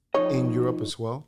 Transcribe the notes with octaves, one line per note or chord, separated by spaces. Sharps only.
F3 D#4 C#5 D#5